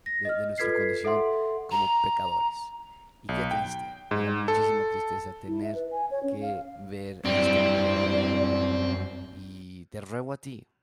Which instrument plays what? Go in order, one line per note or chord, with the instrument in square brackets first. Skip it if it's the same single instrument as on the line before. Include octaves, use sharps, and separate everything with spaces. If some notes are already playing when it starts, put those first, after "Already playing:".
[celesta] A#6
D#5 F6
F4 A4 B4 G#6 B6 C7
A4 E5 F#5 C6
[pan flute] A#5
[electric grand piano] B1
G5
G#2
A4
[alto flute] E4
E5
B4
G#5
C#5
C#4
F5
[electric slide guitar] F#2 G3 [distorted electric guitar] C4 [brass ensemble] E4 [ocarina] D5